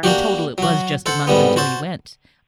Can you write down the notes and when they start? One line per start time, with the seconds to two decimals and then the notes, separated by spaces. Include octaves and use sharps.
0.03 A#3 D4 F#4 G4
0.58 F#3 F#4
1.06 A4 C5 F#5
1.27 G#2 D3 G3 B3
1.56 F#4 C5 A5